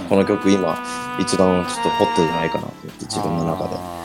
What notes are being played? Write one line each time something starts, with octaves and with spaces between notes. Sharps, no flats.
B3
A#3 A#5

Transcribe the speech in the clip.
この曲今一番ちょっとホットじゃないかなと思って自分の中で